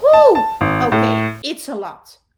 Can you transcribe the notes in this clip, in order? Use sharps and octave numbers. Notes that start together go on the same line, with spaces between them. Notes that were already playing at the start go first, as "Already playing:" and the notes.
A5
A5
G#1
A2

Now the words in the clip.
oké, okay, it's a lot.